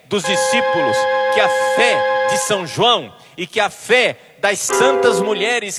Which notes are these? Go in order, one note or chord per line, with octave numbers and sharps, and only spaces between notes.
C5 G#5
C4 G4 G#4 B4 F5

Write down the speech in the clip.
dos discípulos, que a fé de São João e que a fé das santas mulheres